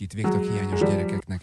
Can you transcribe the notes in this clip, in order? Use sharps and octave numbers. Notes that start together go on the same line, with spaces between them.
F#3 G#3
G#3
F3 G3